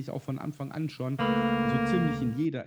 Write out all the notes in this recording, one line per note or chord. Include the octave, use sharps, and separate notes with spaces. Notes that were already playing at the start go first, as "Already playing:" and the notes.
C#2 A3 A#3 B4